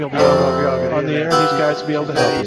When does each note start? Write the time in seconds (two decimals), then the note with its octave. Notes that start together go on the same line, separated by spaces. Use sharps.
0.18 F2 C3 G3 C4
1.31 F4 G4 B4 E5 F#5
2.16 D#3 F#4 B4 G5 A#5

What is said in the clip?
You'll be I don't on, know if y'all could on the that, air, and these guys said- will be able to help He's you.